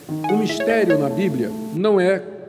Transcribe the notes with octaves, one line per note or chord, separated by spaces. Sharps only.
D#3
G#5
G#4 F#5
E4 E5
C#5
A3 D#5
A3 C#5
A3
A3
A3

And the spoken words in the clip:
O mistério na Bíblia não é